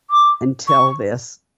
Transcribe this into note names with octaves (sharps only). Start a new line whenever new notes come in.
D6
C#6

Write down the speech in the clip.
until this